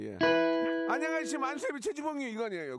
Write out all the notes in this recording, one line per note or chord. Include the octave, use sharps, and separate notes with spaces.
E4 B4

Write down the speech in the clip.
예. 안녕하세요. 만수의 최주봉이 이거 아니에요.